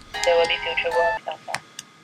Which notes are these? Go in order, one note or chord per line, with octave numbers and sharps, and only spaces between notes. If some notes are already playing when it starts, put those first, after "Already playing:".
G#4 G5 A#5 B5
E5 A5